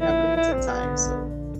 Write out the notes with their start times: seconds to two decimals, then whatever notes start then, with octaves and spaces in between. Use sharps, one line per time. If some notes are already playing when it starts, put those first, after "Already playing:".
Already playing: E4
0.37 E4
0.52 C4
0.67 B3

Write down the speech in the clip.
have limited time, so